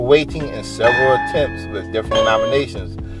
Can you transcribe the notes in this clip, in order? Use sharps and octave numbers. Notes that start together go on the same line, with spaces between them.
G#5 A6
C#5 G7